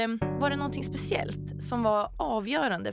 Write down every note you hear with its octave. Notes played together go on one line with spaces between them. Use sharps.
G1 D3 F#3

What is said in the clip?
eh, var det någonting speciellt som var avgörande